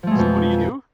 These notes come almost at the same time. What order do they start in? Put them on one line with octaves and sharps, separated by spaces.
F3 A3 G#3 B2 F2